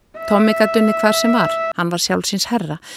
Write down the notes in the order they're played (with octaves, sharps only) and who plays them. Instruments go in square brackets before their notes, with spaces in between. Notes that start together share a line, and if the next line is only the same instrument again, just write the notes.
[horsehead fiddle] E5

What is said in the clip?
Tommi gætunni hvar sem var, hann var sjálfsins herra,